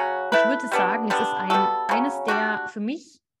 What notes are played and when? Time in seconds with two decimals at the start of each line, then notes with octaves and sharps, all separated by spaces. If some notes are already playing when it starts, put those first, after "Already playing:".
Already playing: C#3 F#3 C#4 F#4
0.32 A3 E4 B4
0.72 G3 B3 D4
1.10 D3 G3 B3 D4
1.50 G3 B3 F#4 A4
1.89 C#3 F#3 C#4
2.28 G3 D4 F#4